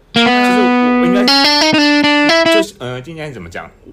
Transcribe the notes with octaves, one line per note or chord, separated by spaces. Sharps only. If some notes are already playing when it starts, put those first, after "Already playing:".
A#3
B3
C#4
D4
D#4
D#4
D4
D4
E4
E4